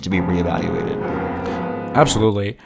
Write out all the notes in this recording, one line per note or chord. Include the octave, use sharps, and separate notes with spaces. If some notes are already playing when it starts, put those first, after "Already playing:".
F1 F2 C#3 F3 B3
G#1 G#2 F3 G#3 B3
F1 D#2 C#3 F3 B3 B4
A#4
B4
A#4
G#1 G#2 F3 B3 B4
F1 F2 C#3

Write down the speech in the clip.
to be reevaluated. Absolutely.